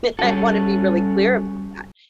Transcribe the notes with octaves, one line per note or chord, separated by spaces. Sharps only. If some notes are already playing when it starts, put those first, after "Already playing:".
G3 C#4 F#4 A4